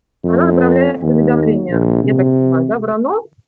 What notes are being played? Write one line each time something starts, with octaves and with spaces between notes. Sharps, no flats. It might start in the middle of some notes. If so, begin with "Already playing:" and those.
F2
D#2
A#1
C3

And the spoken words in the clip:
она направляет уведомления, я так понимаю, да, в РАНО,